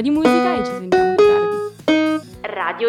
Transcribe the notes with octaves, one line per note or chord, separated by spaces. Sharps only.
B3
F#4
G#4
D#4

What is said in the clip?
di musica e ci sentiamo più tardi. Radio